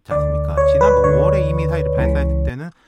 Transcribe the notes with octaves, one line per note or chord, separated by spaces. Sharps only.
D2 D3 D5
C#5
B4
D2 D3 C#5
C#2 C#3 E3